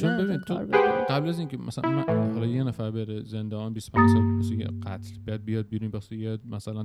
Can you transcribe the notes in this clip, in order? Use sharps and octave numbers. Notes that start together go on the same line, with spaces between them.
F#6
G4 G#4 B4 C5 F#5 G5
E4
A2 E3
G2 A#3 D#6 A6